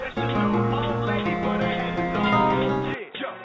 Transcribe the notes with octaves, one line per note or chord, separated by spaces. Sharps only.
A#2 C#4 C#5
G#3
A#2
C#4
A#2
G#3
F3
G#3
F3
C4
F3
G#3
F5
C3 D#4 D#5
G3
C#4